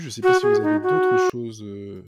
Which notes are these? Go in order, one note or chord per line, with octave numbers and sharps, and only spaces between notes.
F#4
G#4
D#4
F#4